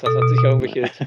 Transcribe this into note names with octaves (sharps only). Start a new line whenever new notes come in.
B2 A4
B2
B2